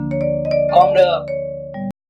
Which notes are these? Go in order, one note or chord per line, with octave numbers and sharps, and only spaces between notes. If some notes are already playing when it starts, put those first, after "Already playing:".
Already playing: D2 D3 F3 A#3 D4
C#5
D5
D#5
D5
D5
C#5
A#2 G3 B3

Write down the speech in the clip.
Con đường,